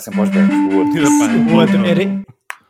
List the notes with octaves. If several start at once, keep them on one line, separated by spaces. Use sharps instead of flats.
G3
G3
D4
D4
D4
A#3
A3
G3
G3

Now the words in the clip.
sempre aos berros, o outro. Epá, o outro era